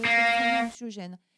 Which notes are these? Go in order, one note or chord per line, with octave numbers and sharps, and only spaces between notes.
A#3